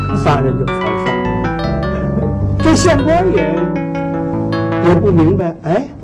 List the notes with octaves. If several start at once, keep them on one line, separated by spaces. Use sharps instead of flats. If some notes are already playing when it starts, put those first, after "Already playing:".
Already playing: G1 E6
C#3
B2
F#3
F#3 D6
B5
F#3 C#6
B3 B5
A1 A5
E3 G5
D5
C#2 E5
F#3 D5
C#2
G2
G1
G2 C#5
A1 C#5
F#3 B4
F#3
D4
E3
C#4
C#4
E3
A2
E3 C#5
E3
G1
G1